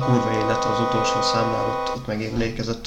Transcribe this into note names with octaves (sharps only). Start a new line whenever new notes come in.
C4 B4 D#5 C#6 D#6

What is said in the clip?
kurva élet az utolsó számnál ott, ott megemlékezett